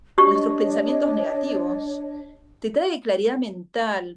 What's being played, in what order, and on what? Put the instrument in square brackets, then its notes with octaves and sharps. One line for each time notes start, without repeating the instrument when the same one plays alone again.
[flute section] D4 C#5 D#5 [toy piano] G4 C#6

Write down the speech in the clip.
nuestros pensamientos negativos. Te trae claridad mental.